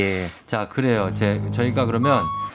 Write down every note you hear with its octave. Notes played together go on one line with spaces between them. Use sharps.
G#1
C#6